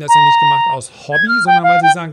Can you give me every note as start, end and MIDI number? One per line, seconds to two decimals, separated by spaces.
0.09 0.73 82
1.13 1.28 92
1.28 1.44 89
1.47 1.58 79
1.63 1.82 77
1.83 1.91 79